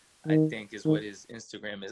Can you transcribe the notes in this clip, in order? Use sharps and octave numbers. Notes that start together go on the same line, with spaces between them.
D#3
D#3